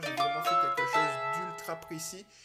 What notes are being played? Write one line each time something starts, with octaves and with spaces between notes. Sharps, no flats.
D#4 D5
F4 D6
F4 C#5 E6
B4
G#4 E5 A5